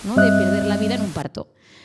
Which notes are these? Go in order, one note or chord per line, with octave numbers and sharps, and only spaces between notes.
G2 G3 C4 D#5 E5 F#6